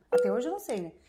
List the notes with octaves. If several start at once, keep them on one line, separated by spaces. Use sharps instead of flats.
B4